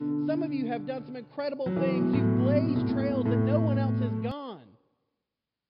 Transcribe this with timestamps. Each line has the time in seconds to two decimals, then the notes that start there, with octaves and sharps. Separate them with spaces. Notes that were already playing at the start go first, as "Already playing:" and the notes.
Already playing: B2 D3
1.66 F#3
1.76 E3
1.95 B2
2.13 A2
2.32 B2
2.51 C3
2.65 B2
2.76 A2
2.89 A2
3.02 B2
3.26 A2
3.63 B2
4.01 A3